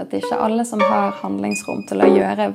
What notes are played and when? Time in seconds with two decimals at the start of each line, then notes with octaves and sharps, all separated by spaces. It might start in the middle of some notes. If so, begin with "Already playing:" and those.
0.23 B4
0.79 C#5 D5 A#5 C#6 D6
1.51 D#7
2.02 C#4 F#4 G4 A4 A#4 C#5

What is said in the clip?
at det ikke er alle som har handlingsrom til å gjøre